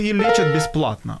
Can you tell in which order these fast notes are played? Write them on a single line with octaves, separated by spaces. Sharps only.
A4 F5 A#4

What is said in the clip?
и лечат бесплатно